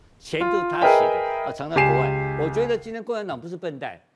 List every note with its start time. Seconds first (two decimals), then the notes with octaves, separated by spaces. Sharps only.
0.41 F4
0.82 G#4 A#4 B4 D#5 E5 G5
1.75 C#2 G4 G#5 C7 E7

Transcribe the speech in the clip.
钱就是他洗的啊，藏在国外。我觉得今天共产党不是笨蛋，